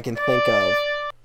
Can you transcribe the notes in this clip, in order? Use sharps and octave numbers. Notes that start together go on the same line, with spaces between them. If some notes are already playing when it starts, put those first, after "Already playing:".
D5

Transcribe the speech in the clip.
can think of.